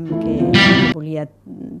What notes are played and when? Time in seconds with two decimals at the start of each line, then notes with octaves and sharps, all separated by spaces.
0.09 E3 A3 E4
0.24 E2
0.39 C3 F3
0.55 E3 G3
0.70 B3 F4